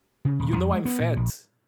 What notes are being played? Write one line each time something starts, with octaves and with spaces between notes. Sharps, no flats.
C#3
D#1
F2
G#3
B3
A#2
A#1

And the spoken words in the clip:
You know I'm fat.